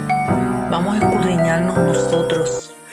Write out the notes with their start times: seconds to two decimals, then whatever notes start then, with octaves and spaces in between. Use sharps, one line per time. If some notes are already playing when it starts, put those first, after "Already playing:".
Already playing: G2 D3 A3
0.10 F#5
0.28 C2 B2 F#3
1.01 C2 B2 F#3 F#5
1.38 E5
1.75 C2 C3 G3 D4 C5
1.94 B4
2.13 B4
2.31 B4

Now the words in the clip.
Vamos a escudriñarnos nosotros.